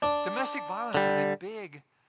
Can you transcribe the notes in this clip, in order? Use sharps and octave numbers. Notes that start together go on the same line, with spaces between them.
D4
D3 G3